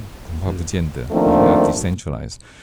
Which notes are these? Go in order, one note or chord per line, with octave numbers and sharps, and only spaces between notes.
D#3 F3 A3 A#3 C4 D4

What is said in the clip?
恐怕不见得啊，要 decentralize。